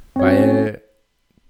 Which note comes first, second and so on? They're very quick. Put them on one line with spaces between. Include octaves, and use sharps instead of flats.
C4 C#5 F#4 C#4